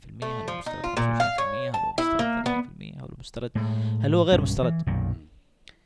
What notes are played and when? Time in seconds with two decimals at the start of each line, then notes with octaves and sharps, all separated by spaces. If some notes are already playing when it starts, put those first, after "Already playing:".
0.22 A3
0.48 F3
0.66 D#4
0.84 F4
0.97 A#2
1.20 F5
1.38 C#5
1.74 A5
1.98 E4
2.19 A#3
2.46 B3
3.55 A2 G#3
4.32 B1 G2 C#4
4.63 E3
4.86 B1 F#2 A#2 D#3